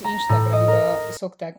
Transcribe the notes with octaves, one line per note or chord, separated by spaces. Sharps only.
A#5
A2
D#5
A#4